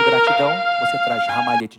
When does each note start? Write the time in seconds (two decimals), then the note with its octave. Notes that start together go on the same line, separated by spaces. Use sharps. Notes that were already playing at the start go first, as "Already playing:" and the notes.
Already playing: A#4
0.27 F5
1.29 G#5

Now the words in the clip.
gratidão, você traz ramalhete